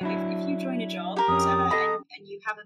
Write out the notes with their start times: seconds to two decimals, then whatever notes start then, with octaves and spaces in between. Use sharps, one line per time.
0.01 F#3 D4 E4
1.17 G4 A#4
1.28 F2 C#4 D#6
1.71 A4 D#5 A#5 B5